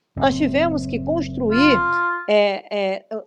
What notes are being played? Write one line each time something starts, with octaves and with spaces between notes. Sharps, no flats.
F#1 A2 C4
F4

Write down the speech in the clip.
Nós tivemos que construir é, é,